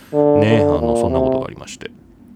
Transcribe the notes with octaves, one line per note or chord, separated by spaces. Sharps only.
D3
D3
A#2
C3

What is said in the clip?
ねあのそんなことがありまして。